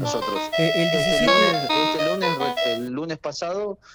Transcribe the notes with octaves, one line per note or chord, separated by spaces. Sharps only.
D4
C5
D#4
E5
C#5
F5
D#4
D#5
B4
B3
E5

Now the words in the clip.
Nosotros, eh, el este lunes, este lunes, el lunes pasado,